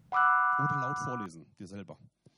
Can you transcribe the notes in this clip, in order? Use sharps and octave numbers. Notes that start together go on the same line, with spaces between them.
F#5 B5 D6 E6 F#6